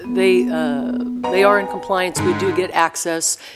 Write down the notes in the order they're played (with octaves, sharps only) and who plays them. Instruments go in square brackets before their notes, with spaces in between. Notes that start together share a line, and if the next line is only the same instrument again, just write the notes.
[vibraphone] B3 A4
[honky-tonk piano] B3 A#5 [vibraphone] C4 D#5 F#5
[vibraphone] G5 G#5
[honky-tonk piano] G#2 D3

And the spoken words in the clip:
They, uh, they are in compliance. We do get access.